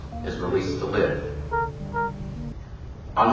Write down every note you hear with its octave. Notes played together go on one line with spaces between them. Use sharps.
A#3
A2
D3
D3
D3
D3 A#4
G3
A#4
D3
A#3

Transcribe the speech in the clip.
is released to live. On